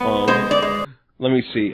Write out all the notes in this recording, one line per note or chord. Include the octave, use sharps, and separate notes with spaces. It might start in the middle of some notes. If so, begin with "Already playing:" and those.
Already playing: B3
G#3 C5
D5
G#3